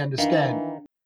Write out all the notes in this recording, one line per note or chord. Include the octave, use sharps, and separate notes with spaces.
D#3 E3 D4 A#4 F5